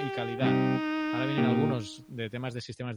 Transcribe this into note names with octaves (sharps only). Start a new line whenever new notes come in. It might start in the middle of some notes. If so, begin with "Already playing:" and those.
Already playing: G4
C3 G3 C4 D#4 G4
A#2 A#3 G4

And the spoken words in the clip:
y calidad. Ahora vienen algunos de temas de sistemas